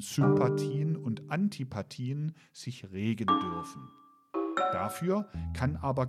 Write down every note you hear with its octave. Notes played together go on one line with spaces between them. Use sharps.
D3 G3
C#4 D#4 G#4 D6
E4 G4
C#5 D5 F#5 E6
E2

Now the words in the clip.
Sympathien und Antipathien sich regen dürfen. Dafür kann aber